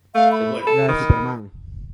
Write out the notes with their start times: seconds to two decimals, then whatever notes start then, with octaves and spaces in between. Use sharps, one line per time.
0.15 A3 F5
0.32 B5
0.67 A4
0.88 D#3 B5